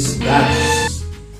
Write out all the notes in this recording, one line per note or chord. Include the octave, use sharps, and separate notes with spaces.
D3 A#3 A5